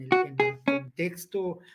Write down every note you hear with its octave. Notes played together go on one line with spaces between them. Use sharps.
F#4
G#4
C#4